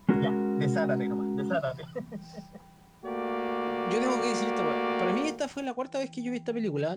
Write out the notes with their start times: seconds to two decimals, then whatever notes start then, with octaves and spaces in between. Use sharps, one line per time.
0.09 G#3 C#4 F#4 A#4
3.05 A3 A#3 F#4 G4 D5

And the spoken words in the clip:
desátate nomás, desátate. Yo tengo que decir esta. Para mí esta fue la cuarta vez que yo vi esta película.